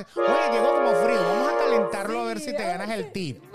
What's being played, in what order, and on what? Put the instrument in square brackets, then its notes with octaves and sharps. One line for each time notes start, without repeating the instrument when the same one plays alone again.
[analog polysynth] F4 G#4 A#4 C#5 D5